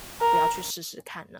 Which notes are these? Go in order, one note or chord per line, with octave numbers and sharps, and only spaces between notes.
A#4